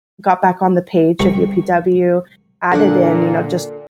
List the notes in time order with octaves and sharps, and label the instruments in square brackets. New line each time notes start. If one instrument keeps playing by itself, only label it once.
[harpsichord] C2 C4 C#6
[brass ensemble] A#2 [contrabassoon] D3 [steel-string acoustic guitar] A#3 D4 F#5 [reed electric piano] A4 D5